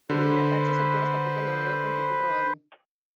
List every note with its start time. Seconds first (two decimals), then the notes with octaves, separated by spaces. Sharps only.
0.10 D3 B4 C5